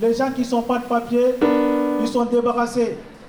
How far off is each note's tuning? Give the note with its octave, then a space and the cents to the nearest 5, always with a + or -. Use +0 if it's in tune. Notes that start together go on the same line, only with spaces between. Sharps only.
B3 +0 D4 +0 A#4 +0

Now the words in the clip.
Les gens qui sont pas de papier, ils sont débarrassés.